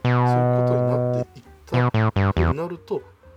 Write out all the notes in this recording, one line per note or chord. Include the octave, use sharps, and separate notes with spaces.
B2
B2
A2
G2
E2